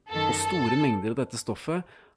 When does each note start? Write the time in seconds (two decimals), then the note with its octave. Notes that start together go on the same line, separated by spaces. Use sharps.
0.10 F#2 D#3 A4
0.46 A4